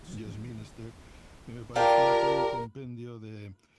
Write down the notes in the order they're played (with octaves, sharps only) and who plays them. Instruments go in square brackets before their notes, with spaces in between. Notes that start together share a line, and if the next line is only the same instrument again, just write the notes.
[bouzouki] D4 F4 G4 [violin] A#4